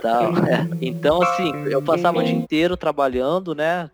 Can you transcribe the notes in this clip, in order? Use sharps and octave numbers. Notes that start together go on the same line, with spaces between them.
E3 F3
C5 F5 C#6 D6 E6
D3
F3
E3 A#3 C4